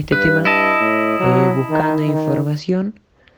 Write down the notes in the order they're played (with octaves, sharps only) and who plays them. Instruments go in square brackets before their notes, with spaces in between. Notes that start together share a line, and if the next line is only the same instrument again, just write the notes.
[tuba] G2 [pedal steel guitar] B4
[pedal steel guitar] E4 D#5 A5
[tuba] A2
F#3
D#3
D#3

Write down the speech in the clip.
este tema, eh, buscando información,